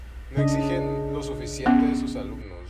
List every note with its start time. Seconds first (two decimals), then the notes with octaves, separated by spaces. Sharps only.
0.37 C#3 D4 D#5
1.66 B3 C#4